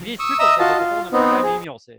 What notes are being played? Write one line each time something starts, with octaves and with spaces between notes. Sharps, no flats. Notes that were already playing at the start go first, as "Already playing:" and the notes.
C#6 D#6 E6
D#5 E5 A#5 D#6 E6
F4 F#4 D#5 A5
F4
B3 C4 D#4
G#4